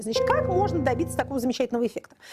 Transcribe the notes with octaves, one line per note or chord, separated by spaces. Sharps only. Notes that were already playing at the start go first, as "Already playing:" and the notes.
E2 A2 B4 C5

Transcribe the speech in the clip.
Значит, как можно добиться такого замечательного эффекта?